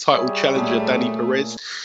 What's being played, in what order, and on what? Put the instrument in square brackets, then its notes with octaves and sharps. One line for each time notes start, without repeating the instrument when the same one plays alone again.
[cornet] G3 [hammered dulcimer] G#4 C#5 E5
[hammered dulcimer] A#2 G#4 [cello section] A3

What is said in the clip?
title challenger Danny Perez.